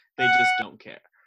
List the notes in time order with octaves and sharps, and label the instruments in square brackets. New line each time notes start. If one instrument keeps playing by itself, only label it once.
[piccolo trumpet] F#5